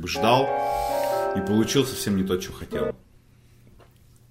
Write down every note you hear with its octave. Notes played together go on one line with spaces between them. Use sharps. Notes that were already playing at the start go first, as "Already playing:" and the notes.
C#4 G#4 C#5 F#5 G#5 G6
B4 D5 F5 G5 G#5 C#6
C#4 C#5 D5 E5 G5 A#5
F4 G4 E6 G6
A#3 A4 A#4 C5 D#5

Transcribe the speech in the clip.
бы ждал и получил совсем не то, что хотел.